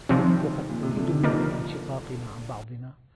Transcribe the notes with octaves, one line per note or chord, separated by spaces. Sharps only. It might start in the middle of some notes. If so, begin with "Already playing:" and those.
C3 D#3 F3 G3 C4
A#2
C3
D3
D#3
D3 F3 A#3 D#4 A#4 D5